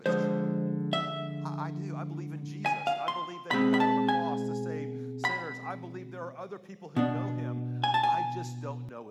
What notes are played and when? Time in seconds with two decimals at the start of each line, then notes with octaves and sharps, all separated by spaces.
0.06 D3 F3 G#3 C5
0.93 E5
2.66 G#5
2.87 F5
3.08 C6
3.51 B2 G#3 C4 B5
3.74 B5
3.80 A5
4.09 G#5
5.25 B5
6.96 B2 B3 D4
7.84 G#5
7.94 A5
8.03 G#5